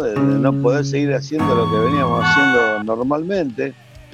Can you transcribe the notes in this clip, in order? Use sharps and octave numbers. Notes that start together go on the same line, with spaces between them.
C#3
E2 G#2 C#6
F#5 A5